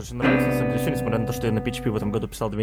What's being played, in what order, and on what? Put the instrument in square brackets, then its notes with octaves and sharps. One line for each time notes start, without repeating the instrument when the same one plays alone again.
[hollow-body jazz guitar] C3 B3 C4 D4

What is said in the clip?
очень нравится, на самом деле, все, несмотря на то, что я на PHP в этом году писал две